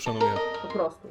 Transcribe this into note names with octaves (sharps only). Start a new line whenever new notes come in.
A5
A#4
D#5
A#4
C6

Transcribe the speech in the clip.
szanuję. Po prostu.